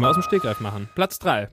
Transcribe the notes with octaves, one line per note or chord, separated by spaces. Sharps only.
D#6